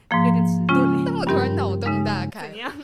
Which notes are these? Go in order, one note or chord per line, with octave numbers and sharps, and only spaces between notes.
G#2 F3 A#3
C#3 G#3 C#4 F4
G2 G3 C4 G4 A#4
C#3 G#3 D#4